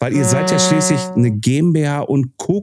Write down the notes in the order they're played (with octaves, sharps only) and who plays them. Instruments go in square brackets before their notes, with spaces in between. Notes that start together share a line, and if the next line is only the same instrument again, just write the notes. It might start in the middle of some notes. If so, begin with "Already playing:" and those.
[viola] F#3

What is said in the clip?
Weil ihr seid ja schließlich eine GmbH und Co.